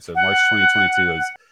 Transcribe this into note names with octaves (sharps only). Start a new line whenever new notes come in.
F#5